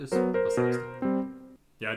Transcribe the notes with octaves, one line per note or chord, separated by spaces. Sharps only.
F#3 B3 A#4 C5
A#4 C5
B2
G3 C4